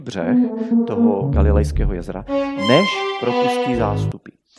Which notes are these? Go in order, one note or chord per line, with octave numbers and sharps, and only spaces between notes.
B3
A3
A#3
C#3
D2
F1
C#4
C6
G4
B3
G#1